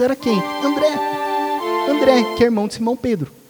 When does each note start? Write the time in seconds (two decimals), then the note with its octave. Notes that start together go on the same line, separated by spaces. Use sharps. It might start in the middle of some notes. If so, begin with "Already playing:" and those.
0.22 D4 G4 C6
0.91 D4 G4 A5
1.61 A3 F4 A4 C6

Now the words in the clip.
era quem? André. André, que é irmão de Simão Pedro.